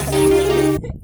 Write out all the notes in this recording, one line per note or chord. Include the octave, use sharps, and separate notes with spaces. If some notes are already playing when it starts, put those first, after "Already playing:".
Already playing: C#2 C#3
D#4 G4
F4
G#4
D#4 G4